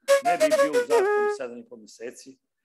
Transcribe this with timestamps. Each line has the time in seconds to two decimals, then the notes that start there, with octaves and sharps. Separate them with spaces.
0.09 C#5
0.25 F5
0.41 D#5
0.51 D#5
0.57 C#5
0.73 B4
0.90 A#4
0.99 F#4
1.06 G#4